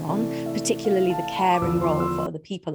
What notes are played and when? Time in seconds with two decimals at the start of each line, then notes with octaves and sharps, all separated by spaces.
0.07 C3 E3 A3 D5
0.46 E5
0.85 F5
1.10 A5
1.36 B5
1.54 D6
1.61 E2 D3 F3 B3 E6
1.81 C6
2.00 E6